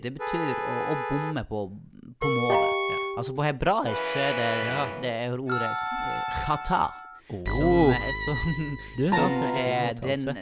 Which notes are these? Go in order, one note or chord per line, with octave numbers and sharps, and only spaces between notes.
G#4 A4 B4
A#4 C#6
G4 D#5 F5 A#5
F#2 C#3 E3 B4
F#5 A5 E6 F6
G#1 B5
B3 F4 A5 A#5